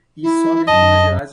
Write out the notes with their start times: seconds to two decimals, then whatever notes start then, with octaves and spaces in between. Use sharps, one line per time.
0.23 E4
0.67 F#2 D#5 A5